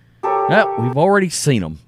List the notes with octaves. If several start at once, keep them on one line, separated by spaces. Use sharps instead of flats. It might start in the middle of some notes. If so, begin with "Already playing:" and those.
G4 A4 A#4 C#5